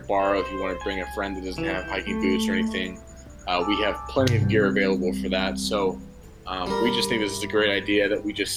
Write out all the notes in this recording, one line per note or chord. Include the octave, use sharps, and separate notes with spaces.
C5
C5
G#5
E3
G6
A3
G#5 A5 D6 E6
G#2 C3 G6
E3 G3 C4
G3 A#4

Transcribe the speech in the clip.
borrow, if you want to bring a friend that doesn't have hiking boots or anything, uh, we have plenty of gear available for that. So um, we just think this is a great idea that we just